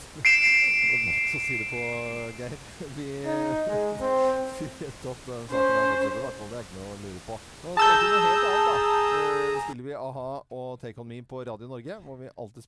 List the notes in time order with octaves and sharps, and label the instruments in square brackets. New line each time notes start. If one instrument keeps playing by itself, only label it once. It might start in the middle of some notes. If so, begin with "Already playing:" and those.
[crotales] C7 D7 E7
[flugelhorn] D#4
G#3
C4
[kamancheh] C#4 C5
[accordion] G#4 A#5 D#6 [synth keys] A5 E6 G6